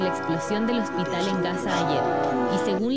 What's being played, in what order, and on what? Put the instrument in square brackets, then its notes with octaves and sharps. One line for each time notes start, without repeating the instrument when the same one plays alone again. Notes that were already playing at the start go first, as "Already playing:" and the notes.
Already playing: [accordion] G2 F#3 C#4 E4
F#2 E3
F#2 E3
E2 C#3 E3 B3 D4
A2 E3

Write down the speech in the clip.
la explosión del hospital en Gaza ayer. Y según